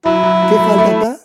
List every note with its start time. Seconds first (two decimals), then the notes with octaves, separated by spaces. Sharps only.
0.05 F#3 E4
0.23 F#3
0.42 F#3
0.60 A3
0.78 A3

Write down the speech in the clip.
¿Qué falta acá?